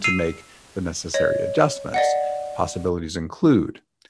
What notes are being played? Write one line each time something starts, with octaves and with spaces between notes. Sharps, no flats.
E6 C7 D#7 F7
C#5 D#5
D5 D#5 F#5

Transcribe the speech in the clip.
to make the necessary adjustments. Possibilities include